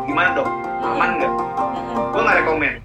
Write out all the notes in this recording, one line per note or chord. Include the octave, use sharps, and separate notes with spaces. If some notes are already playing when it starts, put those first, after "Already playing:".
Already playing: A#3 C4 G4
F4 C5 F5
C4
F4 C5 F5
F3
A#3 F4 A#4
F3
A#3 F4 A#4
F3
C4 A#4 D5
F3
C4 A#4 D5
D4
F4 C5